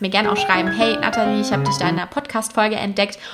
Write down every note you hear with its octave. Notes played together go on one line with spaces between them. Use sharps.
G#4
G5
E4
G#6
D4
F5
C4
C#3
B5
E3